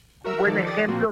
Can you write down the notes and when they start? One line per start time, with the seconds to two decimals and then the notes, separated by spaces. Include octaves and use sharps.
0.24 F#4 A#4 E5 E6
0.46 D#3 F3 A4 D5
0.67 G4 D5 D#6 A6
0.88 A#2 F3 A#3 C4 F#4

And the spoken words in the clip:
un buen ejemplo